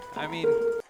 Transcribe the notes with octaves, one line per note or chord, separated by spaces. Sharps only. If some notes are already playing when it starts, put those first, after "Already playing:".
Already playing: B4
A#5
A#4